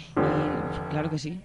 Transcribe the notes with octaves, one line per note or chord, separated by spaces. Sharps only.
F1 D#2 D3 F3